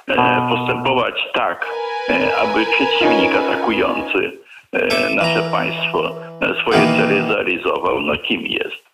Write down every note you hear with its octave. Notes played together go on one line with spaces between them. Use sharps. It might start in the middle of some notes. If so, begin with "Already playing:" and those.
B2
A#4 B4 G#5
C#4 D#4 F4
A4 E5 D6
E3 A#5
B2 D#3 E3 A#3 B3